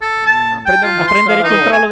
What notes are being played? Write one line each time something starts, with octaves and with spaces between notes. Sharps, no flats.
A4
A5
G5
F4
C6
F5
D#4
G#5